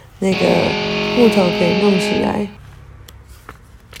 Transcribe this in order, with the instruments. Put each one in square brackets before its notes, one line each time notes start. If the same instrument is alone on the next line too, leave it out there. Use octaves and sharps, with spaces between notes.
[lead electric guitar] G#3 F#4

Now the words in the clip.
那个木头给弄起来。